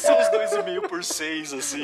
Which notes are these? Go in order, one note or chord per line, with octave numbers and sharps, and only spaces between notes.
D5 E5 A#5